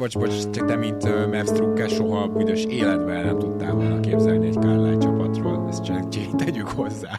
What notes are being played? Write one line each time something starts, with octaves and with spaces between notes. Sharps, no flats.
G#2
D4
G#2
A3
A3
A3
D4
G#2
A2
A3
A2
C#4
F3
C#4
C#4
C#4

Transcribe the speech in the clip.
bocs, bocs, te mint uh, Mavs Drucker soha a büdös életben nem tudtál volna képzelni egy Carlisle csapatról. Ezt csak tegyük hozzá.